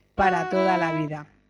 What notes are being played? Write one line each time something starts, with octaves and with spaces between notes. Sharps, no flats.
F#4
E4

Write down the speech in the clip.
para toda la vida.